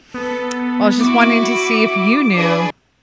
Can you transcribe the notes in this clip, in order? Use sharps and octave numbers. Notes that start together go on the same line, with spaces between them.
B3 A4
E4 F#4 D6
D4 G#4 B4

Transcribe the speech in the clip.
Well, I was just wanting to see if you knew